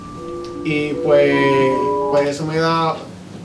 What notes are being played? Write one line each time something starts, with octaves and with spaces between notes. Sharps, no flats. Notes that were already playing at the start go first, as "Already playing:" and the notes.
Already playing: D4 D6
F4 B4
D4
F4 B4
D4 B5
G#4 D5 B5
G#5